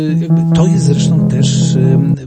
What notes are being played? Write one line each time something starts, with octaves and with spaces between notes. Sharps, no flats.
E3
E3
E3
C3
G#3
G#3
C3
E3
E3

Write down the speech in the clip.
jakby to jest zresztą też